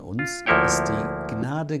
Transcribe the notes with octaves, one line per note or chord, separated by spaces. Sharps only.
F4
D2 F3 A#3 E4 C#5 G5